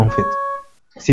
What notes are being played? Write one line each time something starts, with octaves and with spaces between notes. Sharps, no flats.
C#5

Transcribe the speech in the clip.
en fait. C'est